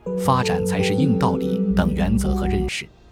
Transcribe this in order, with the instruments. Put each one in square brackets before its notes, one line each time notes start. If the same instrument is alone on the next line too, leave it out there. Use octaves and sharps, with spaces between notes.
[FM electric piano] F#3 B4
F#2
F#3 A4
F#2
F#3 G4
C4
F#3
F#3
G3
B1
G3
B1
B1 F#4
B1 F#4